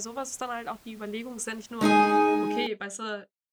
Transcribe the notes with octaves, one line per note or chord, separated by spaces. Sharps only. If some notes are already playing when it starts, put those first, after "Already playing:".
G#3 D#4 G#4 G#5